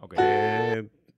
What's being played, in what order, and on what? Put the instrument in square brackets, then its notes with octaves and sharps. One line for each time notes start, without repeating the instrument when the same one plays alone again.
[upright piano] F#4 [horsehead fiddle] A4